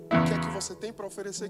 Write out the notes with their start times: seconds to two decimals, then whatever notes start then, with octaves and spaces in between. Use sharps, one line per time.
0.11 E2 C#3 E3 B3 E4